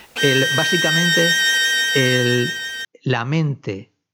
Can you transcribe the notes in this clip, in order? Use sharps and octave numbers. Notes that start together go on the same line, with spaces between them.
G6 A#6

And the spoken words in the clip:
el, básicamente el, la mente